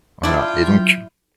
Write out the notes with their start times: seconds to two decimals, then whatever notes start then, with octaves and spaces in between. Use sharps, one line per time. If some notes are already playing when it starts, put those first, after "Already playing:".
0.23 D4 E4 F4 D5 G5
0.68 F#3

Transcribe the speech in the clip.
Voilà. Et donc,